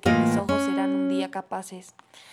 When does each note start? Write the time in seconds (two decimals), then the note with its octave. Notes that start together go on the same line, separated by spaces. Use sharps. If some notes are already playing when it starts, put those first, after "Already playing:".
0.05 A2 E3 A#3 F4 D#5
0.49 C#4